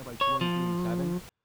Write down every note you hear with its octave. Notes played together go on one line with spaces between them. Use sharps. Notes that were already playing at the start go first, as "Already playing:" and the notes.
C#5
F3